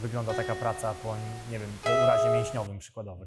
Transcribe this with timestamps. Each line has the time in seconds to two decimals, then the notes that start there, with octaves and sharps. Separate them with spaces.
0.29 F#4
1.83 G#4 E5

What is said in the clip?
wygląda taka praca po, nie wiem, po urazie mięśniowym przykładowo.